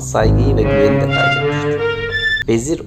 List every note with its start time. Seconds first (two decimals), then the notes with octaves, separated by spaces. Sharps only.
0.24 G#1
0.62 C#3
1.10 F5
1.44 D3
1.80 A#4
2.11 A6